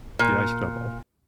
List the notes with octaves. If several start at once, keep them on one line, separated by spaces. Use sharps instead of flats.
A#2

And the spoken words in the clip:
Ja, ich glaube auch.